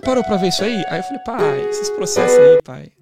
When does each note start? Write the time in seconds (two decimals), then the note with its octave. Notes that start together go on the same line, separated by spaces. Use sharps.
0.03 E5 F#5
0.59 C#5 F#5
1.39 F#4 G#4
2.16 B3 F#4 G#4 A4 B4 D5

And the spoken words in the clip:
parou para ver isso aí? Aí eu falei, pai, esses processos aí, pai.